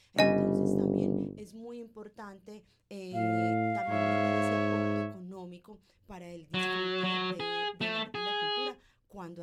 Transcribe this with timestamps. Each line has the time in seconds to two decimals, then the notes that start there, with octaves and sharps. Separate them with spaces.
0.19 G1 C#3 G3 D#5 G#5
3.14 A2 F5
3.89 G#2 C#5 E5
6.54 F#3
7.04 F#3
7.40 G#4
7.81 A3
8.15 G#4